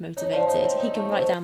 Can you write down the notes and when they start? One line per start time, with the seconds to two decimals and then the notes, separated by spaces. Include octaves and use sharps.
0.17 D#4 C#5
0.33 F3 C5 D5
0.48 D#4 C#5
0.64 C4
0.80 D#4
0.95 A3
1.11 F#3 C5